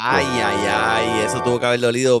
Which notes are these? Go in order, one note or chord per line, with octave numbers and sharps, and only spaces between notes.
F2 E3 D4 F#4 D6 G6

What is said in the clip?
Ay, ay, ay, eso tuvo que haber dolido.